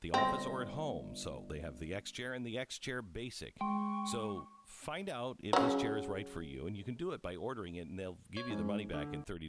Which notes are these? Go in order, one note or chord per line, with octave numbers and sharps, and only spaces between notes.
G1 C4 A#6
G#3 G5 C6 C#6
C#3 F#3
C#5
G#2
D3